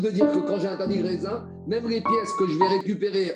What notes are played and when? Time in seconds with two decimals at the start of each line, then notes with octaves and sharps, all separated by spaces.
0.21 D4
0.85 F1
2.05 C#6
2.61 A#5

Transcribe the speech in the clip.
de dire que quand j'ai interdit le raisin, même les pièces que je vais récupérer